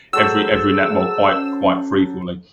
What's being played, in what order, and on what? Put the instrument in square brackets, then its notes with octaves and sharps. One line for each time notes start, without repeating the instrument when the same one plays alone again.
[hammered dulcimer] F#3 A4 C5 [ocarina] G#4 [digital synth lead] E6
[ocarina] C#4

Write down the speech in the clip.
every every net well quite quite frequently.